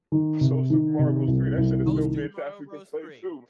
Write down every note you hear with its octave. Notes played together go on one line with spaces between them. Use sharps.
D#3
C3
D#3
C3
C2
C2
D#3